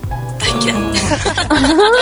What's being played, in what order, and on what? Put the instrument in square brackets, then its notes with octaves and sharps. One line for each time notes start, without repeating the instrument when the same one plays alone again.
[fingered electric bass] B2 D3 [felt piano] G#5
[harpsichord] A#2 F#3 D5 [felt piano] A#4
[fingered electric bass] C#2 C3 G3 [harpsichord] G#2 G#5 [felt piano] G#3 E4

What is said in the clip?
大嫌い。も